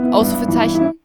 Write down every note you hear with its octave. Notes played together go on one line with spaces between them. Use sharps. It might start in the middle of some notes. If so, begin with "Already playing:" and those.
Already playing: B3 E4
G2
E3
E4